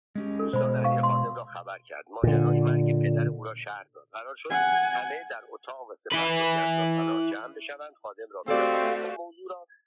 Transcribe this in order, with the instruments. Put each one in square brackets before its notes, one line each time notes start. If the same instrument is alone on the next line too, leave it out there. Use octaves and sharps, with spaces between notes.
[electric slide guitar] G#3 C#4 G4
[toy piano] A4
[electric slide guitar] B2 G#3 [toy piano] C5 B5
[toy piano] F5 C#6
C6
[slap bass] A#2 D3
[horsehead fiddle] F#5 G#5
[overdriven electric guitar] E4 B4
[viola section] A3 F#4 G4 [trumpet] C4 [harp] A4 D5 [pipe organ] F5